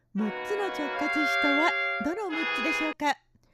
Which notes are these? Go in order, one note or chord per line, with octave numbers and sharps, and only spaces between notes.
B2 D#3 A#3 C#4 F#4
G4 C#5 F5
C3 E3 G#4